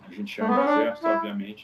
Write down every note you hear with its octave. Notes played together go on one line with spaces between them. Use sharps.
A3
B3
C#4
D4
E4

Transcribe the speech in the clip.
a gente chama o Exército, obviamente